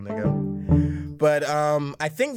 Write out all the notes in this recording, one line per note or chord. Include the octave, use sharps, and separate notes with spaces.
A3
E2 D3 G3
E2 D3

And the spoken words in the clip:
nigga. But um, I think